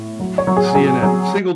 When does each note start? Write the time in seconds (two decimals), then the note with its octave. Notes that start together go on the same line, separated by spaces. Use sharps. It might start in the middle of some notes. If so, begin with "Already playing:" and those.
Already playing: A2
0.20 F#3
0.38 C#5
0.47 F#3
0.57 G#4
0.75 F#3 G#4
1.03 F#3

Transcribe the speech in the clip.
CNN, single